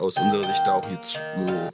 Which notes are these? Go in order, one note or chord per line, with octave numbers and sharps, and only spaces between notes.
D#3 G5
G5
A#3
A#3
D#3
A#2 F5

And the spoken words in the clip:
aus unserer Sicht da auch jetzt äh,